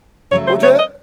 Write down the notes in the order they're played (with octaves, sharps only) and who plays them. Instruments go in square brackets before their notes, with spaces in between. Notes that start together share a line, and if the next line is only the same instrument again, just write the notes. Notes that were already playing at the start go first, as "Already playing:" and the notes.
[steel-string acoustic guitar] C#3 F#3 A3 [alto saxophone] C#5
[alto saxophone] C5
C#5
D#5